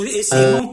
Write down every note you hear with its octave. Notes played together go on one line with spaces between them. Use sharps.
C3